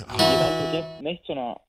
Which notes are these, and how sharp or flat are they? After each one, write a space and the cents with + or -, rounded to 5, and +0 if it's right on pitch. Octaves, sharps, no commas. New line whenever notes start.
E3 -30 F#4 -35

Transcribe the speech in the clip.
ég hef aldrei gert neitt svona